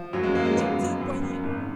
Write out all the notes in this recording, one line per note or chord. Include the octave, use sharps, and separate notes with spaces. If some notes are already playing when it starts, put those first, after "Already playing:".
Already playing: F3
F#2 F#3
G#3
F#2 A#3
G#3
F#2 B3
F#2
F#2
F#2
G#1